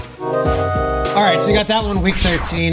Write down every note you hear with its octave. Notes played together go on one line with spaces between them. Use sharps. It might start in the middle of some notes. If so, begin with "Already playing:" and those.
C3 D#3 D#4 F#4
C5 D#5
D#5 F#5
D#5 F#5
C3 D#3
C3 D#3 C#5 E5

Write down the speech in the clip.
All right, so you got that one week 13.